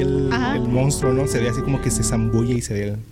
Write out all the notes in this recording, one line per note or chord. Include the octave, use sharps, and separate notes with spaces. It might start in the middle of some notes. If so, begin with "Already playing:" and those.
Already playing: F#3
F#2
A3
F#2
F#2 G4
A3
F#3
A2